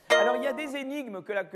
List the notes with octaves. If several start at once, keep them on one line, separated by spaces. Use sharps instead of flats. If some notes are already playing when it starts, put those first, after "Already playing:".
A#3 F4 A#4 D#5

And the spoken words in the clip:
Alors, il y a des énigmes